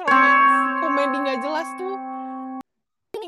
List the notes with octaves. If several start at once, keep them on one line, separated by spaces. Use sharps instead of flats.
C4 C#5